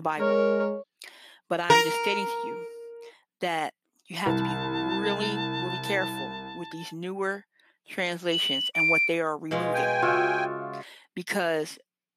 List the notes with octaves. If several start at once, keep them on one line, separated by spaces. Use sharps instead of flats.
G#3 A#4 C#5
A#4
C2 A5
F#7
D7
B2 G#3 F4
G5 G#5
C#3 F4 F#4 E5